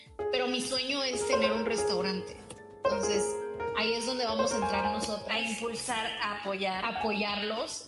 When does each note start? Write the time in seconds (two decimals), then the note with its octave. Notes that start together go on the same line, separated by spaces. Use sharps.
0.19 G#4
1.13 G#4
1.21 A#4
1.33 C5
1.44 C5
1.55 A#4
1.67 G#4
1.78 G#4
2.85 C5
2.92 A#4
3.03 G#4
3.14 G#4
3.60 A#4
4.28 C#5
4.39 C5
4.51 A#4
4.62 G#5
4.74 A#5
4.85 G#5
6.95 F#5
7.00 G#5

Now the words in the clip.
Pero mi sueño es tener un restaurante. Entonces, ahí es donde vamos a entrar nosotros. A impulsar, a apoyar. apoyarlos,